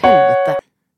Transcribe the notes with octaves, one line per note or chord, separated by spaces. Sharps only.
C#5 F#5